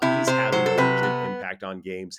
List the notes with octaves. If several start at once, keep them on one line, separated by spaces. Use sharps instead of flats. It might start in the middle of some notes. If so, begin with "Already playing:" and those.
C3 E4
C3 C5
F#3 C5
A4
C3 B4
B3